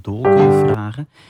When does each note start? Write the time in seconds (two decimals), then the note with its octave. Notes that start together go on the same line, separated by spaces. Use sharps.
0.25 G2 G4
0.39 D3